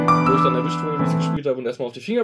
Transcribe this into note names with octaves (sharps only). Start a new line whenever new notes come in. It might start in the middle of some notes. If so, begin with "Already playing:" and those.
Already playing: E3 B3 D4
D6
E6
E3 A3 C4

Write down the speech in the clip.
wo ich dann erwischt wurde, wie ich es gespielt habe und erstmal auf die Finger